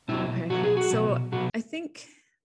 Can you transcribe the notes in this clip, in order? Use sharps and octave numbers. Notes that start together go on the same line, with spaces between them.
B2 F#3 E4
B2 F#3 F#4
G#4
F#4
B2 F#3
B2 F#3 F#4